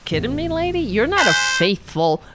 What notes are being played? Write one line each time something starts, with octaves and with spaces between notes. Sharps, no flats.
A1 E2
C5 G#5 F#6 B6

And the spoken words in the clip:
kidding me, lady? You're not a faithful